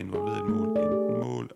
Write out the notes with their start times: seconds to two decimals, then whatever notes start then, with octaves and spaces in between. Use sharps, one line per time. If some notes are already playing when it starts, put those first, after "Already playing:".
0.14 G#4
0.48 A3
0.76 D5
0.92 G4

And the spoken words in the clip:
involveret i et mål, enten mål,